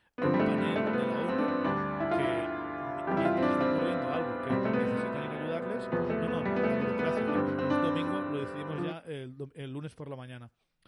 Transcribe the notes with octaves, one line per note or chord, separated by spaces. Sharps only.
B3
G2 D3 F3 C4
G3
A3
G3
A3
A3
B3
C4
D4
C4
D2 D3 G3 D4
E4
F4
E4
F2 E3 G3 G4
E4
F4
C4
D4
C4
B3
B3
C2 B2 G3 C4
A3
B3
B3
E2 C3 F3 B3
A3
B3
G3
B3
A3
B3
B3
A3
D4
G2 D3 G3 C4
C4
D4
D4
F3